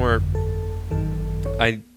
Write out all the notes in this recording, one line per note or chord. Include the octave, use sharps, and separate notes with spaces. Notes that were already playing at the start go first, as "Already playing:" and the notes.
Already playing: G1 F2 D3
A4
G#1 F#2 D#3 A4
C#5